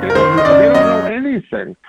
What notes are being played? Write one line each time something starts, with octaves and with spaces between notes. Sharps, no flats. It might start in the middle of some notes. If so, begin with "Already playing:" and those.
Already playing: F#1
A#4
D#3 C5
D#5
F#2 D5
F#3 D#5